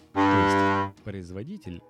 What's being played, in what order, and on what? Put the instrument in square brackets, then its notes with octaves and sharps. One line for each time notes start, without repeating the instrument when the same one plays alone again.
[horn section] G2